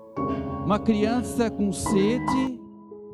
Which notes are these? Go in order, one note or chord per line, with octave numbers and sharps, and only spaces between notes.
F1 D#2 C#3 G#3 C#6
F#1 F2 C#3
D#2 D#3 G#3 B3 D#4 B5
B5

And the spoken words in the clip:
uma criança com sede,